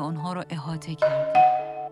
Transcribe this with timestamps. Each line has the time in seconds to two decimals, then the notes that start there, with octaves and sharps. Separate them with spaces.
1.02 D#5
1.35 F#5